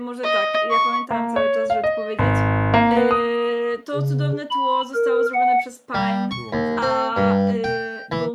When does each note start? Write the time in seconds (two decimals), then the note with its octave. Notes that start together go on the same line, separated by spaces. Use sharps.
0.23 D#5
0.70 C#6
1.11 A#3
1.36 C#5
1.70 F5
1.84 D#5
2.19 G#1
2.74 A#3
2.96 B3
3.11 D#6
3.95 C#3
4.50 B5
4.94 A#4
5.34 F#5
5.94 G3
6.31 C#6
6.53 D#2
6.82 C4
7.17 G2
7.64 G5
8.12 E3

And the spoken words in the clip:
może tak, ja pamiętałam cały czas, żeby to powiedzieć. Y, to cudowne tło zostało zrobione przez Pine, Było mówione. a y, było